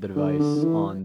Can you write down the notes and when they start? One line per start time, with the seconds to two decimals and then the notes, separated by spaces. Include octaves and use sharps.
0.16 D3
0.39 D3
0.56 D3
0.63 E3